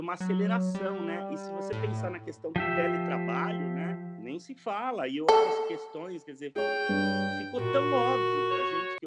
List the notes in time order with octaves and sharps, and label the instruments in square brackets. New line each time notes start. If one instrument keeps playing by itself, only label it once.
[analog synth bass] F#3
G3
A2
[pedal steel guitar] F3 G4 E5
[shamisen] A4
[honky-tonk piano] G#4 C#5 [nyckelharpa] G5
[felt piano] G2
[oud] A#2 [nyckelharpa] F#4
[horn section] C#5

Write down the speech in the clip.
uma aceleração, né? E se você pensar na questão do teletrabalho, né? Nem se fala. E outras questões, quer dizer, ficou tão óbvio para a gente que